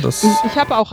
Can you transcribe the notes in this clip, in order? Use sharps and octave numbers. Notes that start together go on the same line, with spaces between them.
G3 G#4
D4 G#4 A4 D5 A5
B2 G3 G#3 C4 C#5 E5
B2 D3 G3 B3